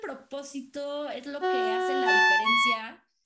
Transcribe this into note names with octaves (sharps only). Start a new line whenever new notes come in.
F#4
A5
C#6